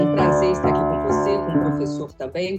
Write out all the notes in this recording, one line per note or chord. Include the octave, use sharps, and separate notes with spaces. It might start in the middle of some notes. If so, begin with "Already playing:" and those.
Already playing: D3 D5
D2
D2
D2
D3